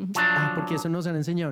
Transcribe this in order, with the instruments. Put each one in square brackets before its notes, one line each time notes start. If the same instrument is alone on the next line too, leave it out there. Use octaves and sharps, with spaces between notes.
[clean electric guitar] F3 F#3 D4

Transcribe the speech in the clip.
Ah, porque eso nos han enseñado.